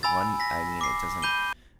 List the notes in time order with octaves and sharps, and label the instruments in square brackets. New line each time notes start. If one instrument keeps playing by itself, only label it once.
[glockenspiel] G#5 B5 E6 A6
A#6 B6
D6 C7
B5 G6 D#7 G7